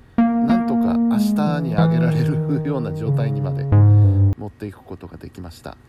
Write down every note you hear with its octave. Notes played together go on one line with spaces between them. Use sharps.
A#3
A#3
G#3
E3
E3
D#3
C#3
G#2
G2